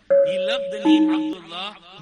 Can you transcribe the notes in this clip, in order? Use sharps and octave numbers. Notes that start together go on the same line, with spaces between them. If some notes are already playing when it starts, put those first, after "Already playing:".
C#5
D#4